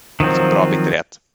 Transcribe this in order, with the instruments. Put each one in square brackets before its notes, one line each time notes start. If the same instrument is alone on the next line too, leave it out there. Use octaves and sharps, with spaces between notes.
[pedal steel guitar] D#3 F3 F#3 C4